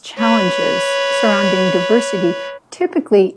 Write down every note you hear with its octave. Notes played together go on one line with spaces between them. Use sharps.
B4 C#5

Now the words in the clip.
challenges surrounding diversity, typically